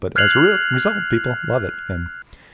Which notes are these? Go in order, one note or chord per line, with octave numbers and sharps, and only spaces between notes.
F6 F#6 G#6 C7 F7 F#7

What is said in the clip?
But as a real result, people love it and.